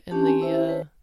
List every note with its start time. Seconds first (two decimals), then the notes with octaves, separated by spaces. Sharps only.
0.11 C#4 D4 G4 A5
0.23 C4 G#5
0.42 E4 C5 E5
0.54 E5
0.69 B4 C#5